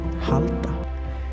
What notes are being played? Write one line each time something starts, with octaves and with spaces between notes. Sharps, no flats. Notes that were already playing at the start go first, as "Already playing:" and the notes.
Already playing: F2 E3
F2 E3 A#3